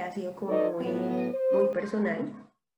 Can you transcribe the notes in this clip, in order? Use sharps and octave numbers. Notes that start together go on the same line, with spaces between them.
D#4 A4 B4 D5 D#5
A2 F#3 B3
C5